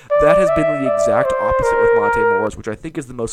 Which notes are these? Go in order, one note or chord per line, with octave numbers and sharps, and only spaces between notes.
D5
E5
D5
C5
A#4
A#4